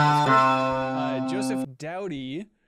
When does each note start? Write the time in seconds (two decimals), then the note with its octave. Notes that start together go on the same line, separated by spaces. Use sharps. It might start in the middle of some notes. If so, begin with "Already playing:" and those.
Already playing: D3
0.26 C3